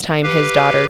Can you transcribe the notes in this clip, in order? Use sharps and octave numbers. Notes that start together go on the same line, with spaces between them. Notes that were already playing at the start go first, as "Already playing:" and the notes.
G4 B4 F5